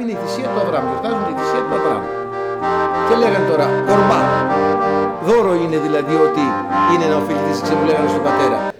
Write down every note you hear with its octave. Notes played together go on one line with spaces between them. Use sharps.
A#2 G3 A#3
A#2 G3 A#3
F2 D#3 C4
F2 D#3 C4
D#3 C4 D#4 G4
D#3 C4 D#4 G4
A#2 A#3 G4
A#2 A#3 G4
F2 F3 C4 D#4 G4
F2 F3 C4 D#4 G4
C3 G3 D#4
C3 G3 D#4
F2 C3 G3 C4 D#4
F2 C3 G3 C4 D#4
G2 D#3 G3 A#3 G4
G2 D#3 G3 A#3 G4
A#2 F3 A#3
A#2 F3 A#3
D#3 A#3 G4
D#3 A#3 G4
G2 F3 C4 F4
G2 F3 C4 F4
G2 G3 A#3
G2 G3 A#3
G2 F3 A#3
G2 F3 A#3
G2 G3 C4 D#4 G4
G3 D#4